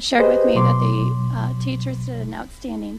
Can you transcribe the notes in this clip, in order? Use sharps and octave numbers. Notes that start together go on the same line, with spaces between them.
G4 G#4 B4 C5 D#5
B2 F#3 C6 D6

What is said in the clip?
shared with me that the uh, teachers did an outstanding